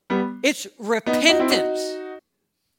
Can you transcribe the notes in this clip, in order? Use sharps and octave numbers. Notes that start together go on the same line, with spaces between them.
G3 B3
B3 D#4
D#4 F#4
C4 E4
D#4 F#4